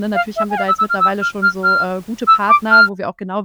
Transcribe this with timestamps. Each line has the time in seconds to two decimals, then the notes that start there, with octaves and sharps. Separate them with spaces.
0.14 F5
0.36 E5
0.50 G#5
0.57 F5
0.68 E6
0.78 E6
0.89 F6
1.00 E6
1.21 F6
1.42 F6
1.63 F6
2.27 E6
2.49 D6
2.71 F6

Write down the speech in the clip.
Ne? Natürlich haben wir da jetzt mittlerweile schon so äh, gute Partner, wo wir auch genau